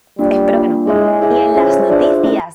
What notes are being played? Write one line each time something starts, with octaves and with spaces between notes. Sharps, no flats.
G3 A#3 D4 F4
A#3 D4 F4
G#3 E4 G#4 C#5 E5 G#5
E4 G#4 C#5 E5 G#5
C#4 F4 G#4 C5 E5
D4 F4 G#4 C5 E5
A3 C#4 E4